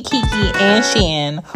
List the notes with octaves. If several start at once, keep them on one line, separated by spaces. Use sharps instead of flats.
A4
B4
F#4
C#4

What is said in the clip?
Kiki, and Shan